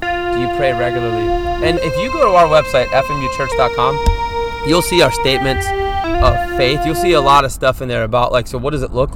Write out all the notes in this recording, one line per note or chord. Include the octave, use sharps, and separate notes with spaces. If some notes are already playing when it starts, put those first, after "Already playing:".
F4
C5
A#4
G4
E4
F4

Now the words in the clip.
do you pray regularly? And if you go to our website, fmuchurch.com, you'll see our statements of faith. You'll see a lot of stuff in there about, like, so what does it look